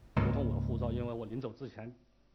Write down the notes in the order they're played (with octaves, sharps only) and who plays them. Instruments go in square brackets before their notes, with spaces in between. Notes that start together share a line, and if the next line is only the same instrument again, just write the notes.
[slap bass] C#2 G#2 A#3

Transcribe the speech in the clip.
如同我的护照，因为我临走之前